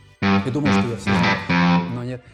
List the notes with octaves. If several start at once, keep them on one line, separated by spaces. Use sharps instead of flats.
G2
G2
G2
F2
G2
F2